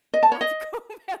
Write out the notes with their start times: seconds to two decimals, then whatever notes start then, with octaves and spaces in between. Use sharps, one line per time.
0.14 D#5
0.23 A5
0.32 C#5
0.41 D#5